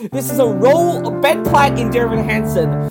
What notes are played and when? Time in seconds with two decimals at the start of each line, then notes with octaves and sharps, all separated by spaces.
0.12 C3
0.29 D4
0.46 C3
0.62 F3
0.79 C3
0.96 D4
1.13 F4
1.30 A3
1.46 C2
1.64 C3
1.81 F4
1.98 A3
2.14 D2
2.31 A3
2.47 D2
2.64 D3